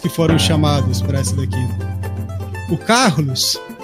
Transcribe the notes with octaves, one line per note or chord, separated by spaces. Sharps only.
F#2 A2